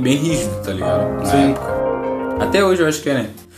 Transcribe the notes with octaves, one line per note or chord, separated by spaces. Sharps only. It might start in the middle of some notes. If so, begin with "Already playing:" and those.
Already playing: G#2
C5
C2 C3 F3 G#3 D#5
F5
D#5
A#4
C5
C5
A#4
C5
A#4
A#4